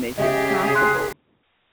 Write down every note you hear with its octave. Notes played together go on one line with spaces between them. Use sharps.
C#3 G4 G#4 D#5 E5
C6 F#6